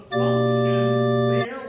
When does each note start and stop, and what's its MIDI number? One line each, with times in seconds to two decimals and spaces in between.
0.12 1.40 47
0.12 1.40 58
0.12 1.40 67
0.12 1.40 74
0.12 1.40 86